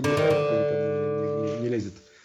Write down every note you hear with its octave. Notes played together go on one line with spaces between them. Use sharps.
D3
D#3
D3